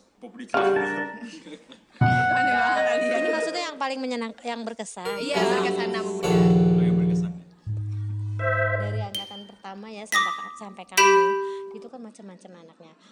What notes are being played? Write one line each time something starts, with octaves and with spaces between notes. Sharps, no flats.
C#3 G3 F#4 F5
D4 A#4 A5
F#2 B2 F#5
D#5
A#4
G2 F#3 A3 E4
A#1 D#2 D#3 A4 C#5 F#5
G#2
C5 E5
G7
D6 D#6 A#6 B6
G4 B5 G6 B6 D7 E7